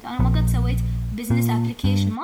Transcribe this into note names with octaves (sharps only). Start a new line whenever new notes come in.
A#1
A#2
G2